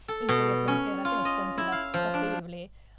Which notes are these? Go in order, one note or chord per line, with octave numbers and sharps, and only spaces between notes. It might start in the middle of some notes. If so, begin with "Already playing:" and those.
A4
B2
C#4
F4
D#5
E4
F5
F3
D4